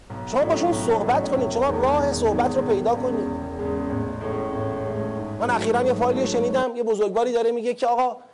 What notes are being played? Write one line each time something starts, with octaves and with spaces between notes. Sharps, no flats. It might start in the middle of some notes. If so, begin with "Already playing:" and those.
B1
A2 F#3 C#4 E4
B1
A2 F#3 C#4 E4
E1
E2 D#3 G#3
E1
E2 D#3 G#3
E1
E2 C#3 G#3
E1
E2 C#3 G#3
A1
A2 G#3 C#4
A1
A2 G#3 C#4
G#2
F#3 A3
G#2
F#3 A3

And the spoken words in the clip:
شما باشون صحبت کنید شما راه صحبت رو پیدا کنید. من اخیرا یه فایلی شنیدم یه بزرگواری داره میگه که آقا